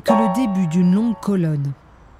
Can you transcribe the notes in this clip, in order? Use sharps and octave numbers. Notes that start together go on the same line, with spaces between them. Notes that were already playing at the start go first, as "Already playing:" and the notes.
C#5 E5 G5 A5 A#5 C#6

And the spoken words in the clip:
que le début d'une longue colonne.